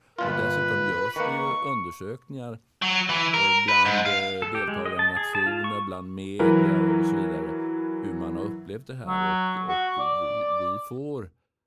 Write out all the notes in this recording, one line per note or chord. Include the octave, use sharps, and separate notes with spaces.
G1 A#2 F4 B4
D#3 A#3 C#6
F#3
E3
A#4
B4
G#2
F5
A4
G4
G#3
D#5
A5
G#4
A5
F4
C#6
E3 F#3 E4 F#4 A#4 B4
F#3
F#4
D5